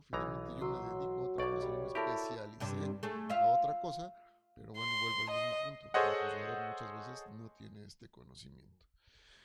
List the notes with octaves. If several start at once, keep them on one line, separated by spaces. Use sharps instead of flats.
B1 E3 A#5 D#6
F#3 C6 E6
B1 C#5 D5 D6
G3
E4 G4 A4 A#4
G2 C3 D4
A3 G#4
F4 E5 F5
C6
D#5
G#4 A4 C5 C#5 D#5 F#5